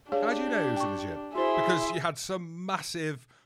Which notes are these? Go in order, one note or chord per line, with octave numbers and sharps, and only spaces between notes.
D4 G4 G#4 C#5 F5
G5 C#6
E4 F#4 G#4 C5 E5 C6